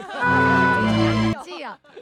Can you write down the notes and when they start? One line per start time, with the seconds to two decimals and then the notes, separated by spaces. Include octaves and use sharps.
0.22 F#2 C3 F#3 A4 B4
0.77 A1 A2 E4 D5 C6